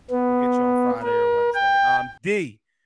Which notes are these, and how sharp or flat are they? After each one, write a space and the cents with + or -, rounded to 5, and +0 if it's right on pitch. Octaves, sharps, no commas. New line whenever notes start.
B3 +5
A#4 +40
G5 +20